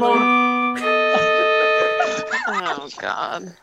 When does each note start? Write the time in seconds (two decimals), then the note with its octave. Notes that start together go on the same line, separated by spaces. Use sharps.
0.11 B3 D6
0.82 A4 D#5